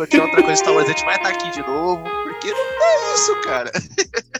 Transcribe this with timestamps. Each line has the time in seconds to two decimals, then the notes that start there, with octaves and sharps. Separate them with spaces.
0.11 D#4
0.36 G4
0.60 F4
0.85 D#4
1.21 F4
1.57 G#4
2.05 G#4
2.30 A#4
2.53 C5
2.78 A#4
3.02 G#4